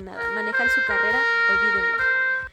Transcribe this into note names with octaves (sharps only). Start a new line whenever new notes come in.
A#4
C5
A#4
C5